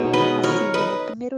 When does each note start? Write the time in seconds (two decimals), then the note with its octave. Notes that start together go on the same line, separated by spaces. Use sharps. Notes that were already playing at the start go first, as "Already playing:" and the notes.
Already playing: B2 G#3 D#4 C#5
0.13 B4 D#5
0.43 A#4 C#5
0.74 B4 D#5